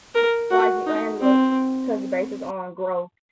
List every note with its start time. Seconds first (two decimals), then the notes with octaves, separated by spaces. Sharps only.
0.15 A#4
0.51 F#4
0.86 D#4
1.21 C4